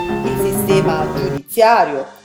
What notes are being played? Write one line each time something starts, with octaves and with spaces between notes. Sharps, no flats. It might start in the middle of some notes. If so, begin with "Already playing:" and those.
Already playing: F3 A5
C#2
C3
G3
G#2
D#3
F#3
D#2
C#3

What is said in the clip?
il sistema giudiziario,